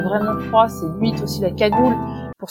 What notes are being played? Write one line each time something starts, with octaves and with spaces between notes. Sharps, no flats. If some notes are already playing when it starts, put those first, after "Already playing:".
Already playing: G1 G2 D3 G3 G6
E6
E2 C3 G3 D6
E1 E2 D3 A3
E2 C3 A3 A5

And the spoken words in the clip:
vraiment froid, c'est limite aussi la cagoule pour